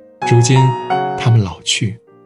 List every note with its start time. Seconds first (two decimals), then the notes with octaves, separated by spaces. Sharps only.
0.22 B2 F#3 G#5
0.56 A#5
0.90 C#3 F#3 F#5